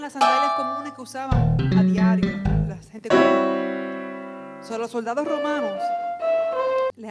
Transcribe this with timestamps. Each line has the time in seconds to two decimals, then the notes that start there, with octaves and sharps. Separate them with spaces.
0.21 D5 E5 G5 G#5
1.31 D#1
1.59 C3
1.72 F#3
1.97 F#3
2.23 G3
2.45 G#1
3.10 G3 C4 E4 F#4 C#5
5.26 D5
5.78 F5
6.21 E5
6.56 C5